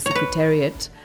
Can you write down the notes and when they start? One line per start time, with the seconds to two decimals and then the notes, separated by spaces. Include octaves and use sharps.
0.06 C#5
0.11 A#5
0.15 B4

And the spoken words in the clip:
secretariat